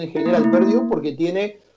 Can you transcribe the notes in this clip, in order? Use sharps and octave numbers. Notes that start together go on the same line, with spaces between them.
E4
A#3
A3
E4
A#3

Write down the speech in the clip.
en general perdió porque tiene